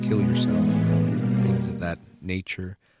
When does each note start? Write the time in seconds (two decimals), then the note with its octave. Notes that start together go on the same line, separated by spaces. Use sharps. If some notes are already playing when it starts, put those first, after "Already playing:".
Already playing: B2 G#3 B3
0.42 A2 E3 G#3 B3 D#4
0.96 B2 G3 A#3 D4